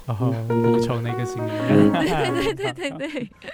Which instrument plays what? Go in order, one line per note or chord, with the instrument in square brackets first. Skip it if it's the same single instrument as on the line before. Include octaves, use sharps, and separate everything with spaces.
[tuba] C3
[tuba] A#2 [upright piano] A#4
[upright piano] A#4
F#4
D#4
D#4
C#4
[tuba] G#2 [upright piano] C4
[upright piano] C#4
D#4
C#4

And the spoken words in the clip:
哦，补充那个心理，对对对对对对，